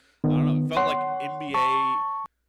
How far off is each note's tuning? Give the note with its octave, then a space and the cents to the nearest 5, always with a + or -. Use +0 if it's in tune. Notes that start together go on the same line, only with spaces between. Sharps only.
D#3 -40 B3 +0
C#5 +15 F#5 +20 C6 +5
A5 +15 C#6 +0